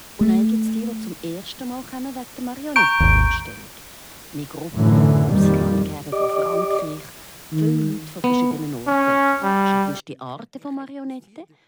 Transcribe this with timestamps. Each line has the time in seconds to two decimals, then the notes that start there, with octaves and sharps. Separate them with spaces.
0.21 A3
2.76 A#5 C#6 G6 D7
3.00 G#1 D#2
4.74 F#2 A2 D3 E3
5.30 F2 A#2 D#3 G3
6.12 G4 D5 D#5 D6
7.52 D#3
8.24 B3
8.87 C#4
9.43 G3